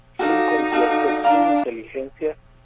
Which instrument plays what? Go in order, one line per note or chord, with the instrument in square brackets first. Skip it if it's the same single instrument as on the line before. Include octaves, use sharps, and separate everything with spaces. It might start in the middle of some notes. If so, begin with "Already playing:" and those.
[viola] D#4 [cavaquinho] F#4 A4 D5 F5
[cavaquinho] F#4 A4 D5 F5
[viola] D4 [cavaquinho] D5 F5 A#5